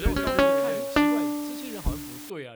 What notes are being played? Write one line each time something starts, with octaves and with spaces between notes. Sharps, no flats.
D4
C#4
C4
C#4
D4
D4